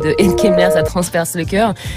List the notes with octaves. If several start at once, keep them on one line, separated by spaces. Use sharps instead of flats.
A#4
F4
D#5
A#4